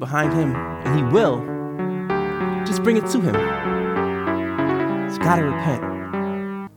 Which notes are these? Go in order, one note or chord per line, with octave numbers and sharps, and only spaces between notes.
E2 E4
E2
E2 F#4
D3
D3
F#3
D2 G4
F#3
F#3
F#3
C#2 A4
F#3
F#2 G4
F#2 E4
C#3 E4
F#4
E4
G3
F#2
E3
F#2
G3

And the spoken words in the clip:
behind him, and he will. Just bring it to him. It's got to repent.